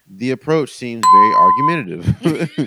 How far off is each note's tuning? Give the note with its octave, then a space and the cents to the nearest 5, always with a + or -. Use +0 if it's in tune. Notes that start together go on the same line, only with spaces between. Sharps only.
C6 -45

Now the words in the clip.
The approach seems very argumentative.